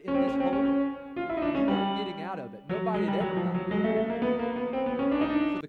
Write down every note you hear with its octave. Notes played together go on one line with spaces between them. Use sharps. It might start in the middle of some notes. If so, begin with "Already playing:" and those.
C#4
C4
C#4
C4
C#4
C#4
F4
E4
D#4
D4
C#4
G3
F#3
G#3
G3
F#3
F3
F#3
G#3
A3
A3
A#3
B3
A#3
B3
C4
B3
C#4
D4
D#4
D4